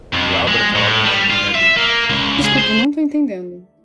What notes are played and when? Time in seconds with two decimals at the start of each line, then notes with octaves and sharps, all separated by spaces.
0.13 F2
0.48 G#3
0.76 A2
1.05 G3
1.30 F4
1.54 E5
1.76 A#3
2.10 C#2
2.45 G#4
2.57 C5